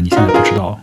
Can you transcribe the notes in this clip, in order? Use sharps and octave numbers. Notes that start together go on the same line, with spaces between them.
F4
D#4 F#4
A#4
F4 G#4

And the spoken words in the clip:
你现在不知道？